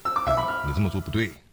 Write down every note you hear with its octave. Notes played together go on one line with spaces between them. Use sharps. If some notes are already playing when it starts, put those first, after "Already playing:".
E6
D6
E5
B5
F6